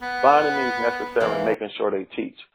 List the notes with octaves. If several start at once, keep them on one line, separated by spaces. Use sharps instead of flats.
B3
E3 A#3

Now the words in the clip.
finding means necessary, and making sure they teach.